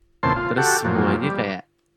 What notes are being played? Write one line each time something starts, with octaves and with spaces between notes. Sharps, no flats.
E2 A#2 C#3 C4 A5 C6
F4
F#4 G4 A4
F#2 A#2 F3
G3